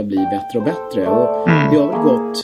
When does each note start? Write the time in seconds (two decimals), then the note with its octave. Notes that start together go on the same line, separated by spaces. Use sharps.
0.17 G5
0.60 A4 C5
1.01 A3 D5
1.49 B5 C#6 E6
1.92 A#3 G#4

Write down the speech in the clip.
att bli bättre och bättre. Och mm. det har väl gått,